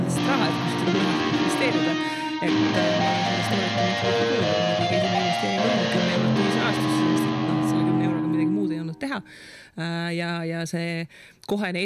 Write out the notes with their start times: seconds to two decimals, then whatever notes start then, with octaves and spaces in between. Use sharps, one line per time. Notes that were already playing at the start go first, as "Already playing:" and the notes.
Already playing: C3 F3 C4
0.17 D4 F4
0.87 F4
0.94 D#4 G4
1.33 D4 F4
1.71 D#4
2.48 A2 G3 C4 D#4 G4
2.74 C5 D#5
3.00 D#5 G5
3.26 D5 F5
3.52 D5 F5
3.78 D5 F5
4.04 A#4 D5
4.42 C5 D#5
4.81 F5
4.92 D#5
5.04 D5 F5
5.15 G5
5.20 D5 F5
5.58 C3 D#3 A3 C5 D#5
5.77 A#4 D5
5.97 A4 C5
6.36 D#4 G4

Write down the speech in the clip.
olnud lihtsalt raha, et kuskile mujale investeerida. et äh, ma olen seda story't mitu tükki kuulnud, et minu kõige esimene investeering oligi kümme eurot ühisrahastusse, sest et noh, selle kümne euroga midagi muud ei olnud teha. Äh, ja, ja see kohene